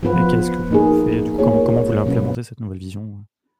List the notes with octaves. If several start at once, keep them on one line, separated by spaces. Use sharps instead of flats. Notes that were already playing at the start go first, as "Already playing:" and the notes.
F3 B3 F4 B4
A#3 D#4 G#4
A#3 F4 G#4 C#5
B2 F#3 C#4 F4 B4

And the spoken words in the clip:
Et qu'est-ce que fait, du coup, comment, comment vous l'avez implémenté cette nouvelle vision